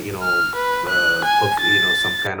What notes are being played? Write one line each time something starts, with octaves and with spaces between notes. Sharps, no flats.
F6
B4
F#6
G#5
A6